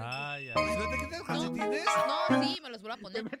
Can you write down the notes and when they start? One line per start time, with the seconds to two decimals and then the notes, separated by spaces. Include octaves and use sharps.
0.12 E7
0.55 D#2 D#5 C6 C#7 D#7
1.29 E3 B3
1.59 D#4 G#4
1.87 D#5 E5 G#5 A#5 C#6 D6
2.29 B2 C4 D4 G5 G#5